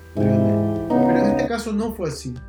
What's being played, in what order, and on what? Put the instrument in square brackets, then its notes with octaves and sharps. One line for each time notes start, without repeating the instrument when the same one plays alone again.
[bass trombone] G#2 [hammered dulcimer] E3 G4
[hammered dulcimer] C#3 D#4 [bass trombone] B3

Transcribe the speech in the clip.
Lionel. Pero en este caso no fue así.